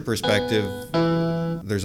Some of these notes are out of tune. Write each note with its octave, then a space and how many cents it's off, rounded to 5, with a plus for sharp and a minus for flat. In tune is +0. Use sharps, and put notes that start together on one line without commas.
B3 +0 G#5 -15
E3 +15 E4 +10